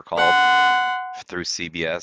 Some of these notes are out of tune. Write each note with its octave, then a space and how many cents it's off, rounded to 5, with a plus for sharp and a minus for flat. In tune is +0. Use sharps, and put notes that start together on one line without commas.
F#5 +0 C6 -30